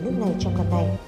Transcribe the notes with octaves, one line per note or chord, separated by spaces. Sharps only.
F#3
A#3
G2
G2
F#3 D5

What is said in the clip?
nước này trong năm nay.